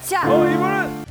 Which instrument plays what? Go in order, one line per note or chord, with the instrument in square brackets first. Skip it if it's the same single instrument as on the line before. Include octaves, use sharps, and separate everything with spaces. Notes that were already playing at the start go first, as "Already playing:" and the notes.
[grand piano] D3 A3 F4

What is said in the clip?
자. 어, 이번엔